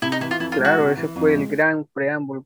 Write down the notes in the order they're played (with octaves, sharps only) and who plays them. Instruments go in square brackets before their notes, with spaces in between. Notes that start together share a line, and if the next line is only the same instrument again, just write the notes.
[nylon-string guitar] C3 [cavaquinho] E4
[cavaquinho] D#4
[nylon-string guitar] E3 [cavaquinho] E4
[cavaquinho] F4
[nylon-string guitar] F2 [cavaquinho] E4
[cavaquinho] F4
[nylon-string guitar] G#3
[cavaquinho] F#4
[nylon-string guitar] C3
E3
F2
G#3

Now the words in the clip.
Claro, ese fue el gran preámbulo.